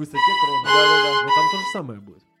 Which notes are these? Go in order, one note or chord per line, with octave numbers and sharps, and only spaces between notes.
B5
G#4 C6 F#6
B5